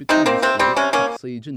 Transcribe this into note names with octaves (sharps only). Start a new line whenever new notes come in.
C3 C4 D#4
A#3 C4
C3 C4
G3 C4
C3 C#4
A#3 C#4